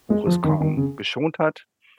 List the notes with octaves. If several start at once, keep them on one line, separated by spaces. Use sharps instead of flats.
G#3
F3
D#3
D#3
C#3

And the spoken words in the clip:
Buches kaum geschont hat.